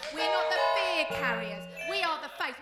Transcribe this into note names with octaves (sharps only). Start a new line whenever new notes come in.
A#4 D#5 G#5 A#5
C#5 E5 G#5 B5 C6
F3 C#5 F7
E5 D7 E7